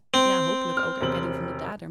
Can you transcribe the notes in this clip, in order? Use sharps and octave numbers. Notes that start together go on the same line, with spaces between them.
C4
F6
E1 C3 F#7